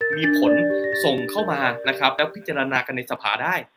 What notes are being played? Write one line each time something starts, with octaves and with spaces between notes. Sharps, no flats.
A#4 A6
G6
D4 A6
D5
G4
A#6
G4 A6
D4
A#4 G6
D5
G4 G6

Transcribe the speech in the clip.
มีผลส่งเข้ามานะครับแล้วพิจารณากันในสภาได้